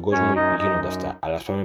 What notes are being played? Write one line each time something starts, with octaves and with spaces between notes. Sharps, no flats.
F#2 C#4 C#5
F#2 D#4 D#5
F#2 D#4 D#5